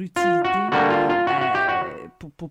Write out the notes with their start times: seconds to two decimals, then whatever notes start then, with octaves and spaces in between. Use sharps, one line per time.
0.16 F4
0.44 F#4
0.72 D3 G3 A#3 F#4
0.90 F4
1.09 F4
1.27 F#4
1.41 F#4
1.55 G4
1.69 F#4